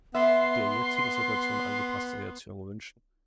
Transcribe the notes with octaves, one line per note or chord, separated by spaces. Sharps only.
B3 E5 C6